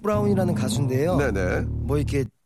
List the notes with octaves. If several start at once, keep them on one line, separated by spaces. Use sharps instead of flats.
G#2 C3
A#2 A#3
D1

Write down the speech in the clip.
브라운이라는 가수인데요. 네네. 뭐 이렇게